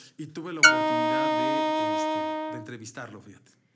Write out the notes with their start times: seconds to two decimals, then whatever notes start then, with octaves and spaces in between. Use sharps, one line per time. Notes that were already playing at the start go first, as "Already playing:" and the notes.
0.63 D#4 F6 F#6 C#7